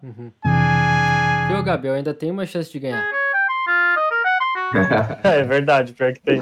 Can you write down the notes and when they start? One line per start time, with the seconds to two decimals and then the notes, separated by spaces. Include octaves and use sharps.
0.45 F2 C3 E3 D4 G#4 G#5
2.92 G#4
3.12 C#5
3.33 G5
3.49 C6
3.67 F4
3.96 D#5
4.11 A#4
4.25 F#5
4.40 C6
4.56 F#4
4.75 C#5